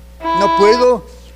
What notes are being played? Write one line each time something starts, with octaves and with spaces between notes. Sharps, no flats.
E4